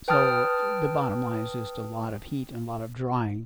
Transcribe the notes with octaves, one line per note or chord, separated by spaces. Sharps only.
B4 G5 A5 D#6 F6 A6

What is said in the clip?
So the bottom line is just a lot of heat and a lot of drying